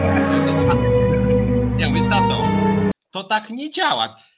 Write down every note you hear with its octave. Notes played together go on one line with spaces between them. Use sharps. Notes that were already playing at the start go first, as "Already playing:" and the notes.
Already playing: F#2 D#3 G#3 C#4
B4
C2 A#2 G3 B3
A#4
G2 E3 G#3 A4